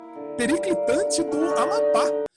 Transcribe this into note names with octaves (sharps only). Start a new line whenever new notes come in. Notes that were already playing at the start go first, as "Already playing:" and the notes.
Already playing: A#3 E4
D3
G3
A#3
A#3
D3
D3 C#4
D4
D3 D#4
D3
D3